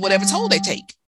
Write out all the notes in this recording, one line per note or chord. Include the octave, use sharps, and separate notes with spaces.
G3